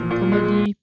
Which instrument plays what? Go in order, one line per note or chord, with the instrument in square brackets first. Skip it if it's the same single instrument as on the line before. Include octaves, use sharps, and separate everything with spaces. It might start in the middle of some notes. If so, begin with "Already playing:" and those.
Already playing: [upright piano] A#2 F3 A#3
A#2
G#3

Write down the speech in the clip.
und Comedy.